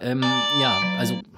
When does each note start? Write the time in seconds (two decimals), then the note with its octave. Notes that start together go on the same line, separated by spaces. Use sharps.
0.22 D5 G#5 A#5
0.82 F#3